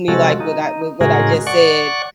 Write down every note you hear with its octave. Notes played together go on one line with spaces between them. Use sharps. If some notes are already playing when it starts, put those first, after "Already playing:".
C3 F3 G#3 F#4 A4
D#4
A2 C#3 G#3 F#4 G#4 A#4
D5 F#5 C#6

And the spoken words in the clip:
me like what I with what I just said,